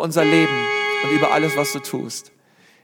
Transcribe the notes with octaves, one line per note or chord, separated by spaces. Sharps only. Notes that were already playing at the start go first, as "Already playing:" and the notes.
G#4 C#6